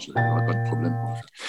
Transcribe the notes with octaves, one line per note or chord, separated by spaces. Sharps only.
A#2 G5 A6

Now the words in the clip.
c'est- Il n'y aurait pas de problème pour le faire.